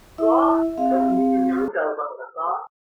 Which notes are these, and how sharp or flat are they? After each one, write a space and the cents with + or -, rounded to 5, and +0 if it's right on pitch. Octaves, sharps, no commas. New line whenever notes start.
E4 +0 E5 -20
C4 +0 G#4 -30 F5 +0